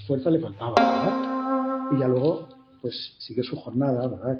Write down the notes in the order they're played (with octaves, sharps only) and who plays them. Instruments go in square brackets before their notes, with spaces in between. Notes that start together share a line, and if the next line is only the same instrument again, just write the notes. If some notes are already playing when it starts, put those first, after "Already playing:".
[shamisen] A#3 [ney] C4